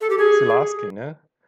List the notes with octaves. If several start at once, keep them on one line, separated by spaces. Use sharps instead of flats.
A4
G4
G#4